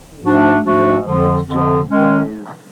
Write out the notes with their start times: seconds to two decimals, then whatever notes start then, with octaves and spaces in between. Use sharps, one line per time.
0.22 G#2 F3 A3 D4 F#4
0.64 G#2 F3 A3 D4 F#4
1.05 F2 D3 F3
1.46 F2 D3 F3
1.88 D#3 G#3 C#4